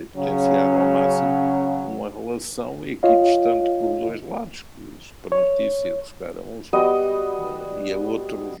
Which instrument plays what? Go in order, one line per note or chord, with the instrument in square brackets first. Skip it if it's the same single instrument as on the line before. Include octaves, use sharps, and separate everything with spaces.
[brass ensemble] C#3 F#3
[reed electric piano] F4 C#5 D#5 F5
C#5
[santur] G3 B3 F#4 D#5